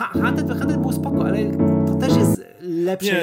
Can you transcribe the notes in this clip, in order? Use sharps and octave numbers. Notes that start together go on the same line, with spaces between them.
F#2 D#3 A3 C#4 E4
F#2 D#3 A3 C#4 E4
F#2 D#3 A3 C#4 E4
F#2 D#3 A3 C#4 E4
A2 E3 G#3 B3 D#4